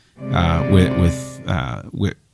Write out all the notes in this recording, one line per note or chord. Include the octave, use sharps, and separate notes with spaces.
C3 G#3 D5